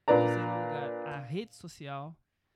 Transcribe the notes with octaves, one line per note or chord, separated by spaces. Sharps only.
A#2 D4 B4 D5 A#5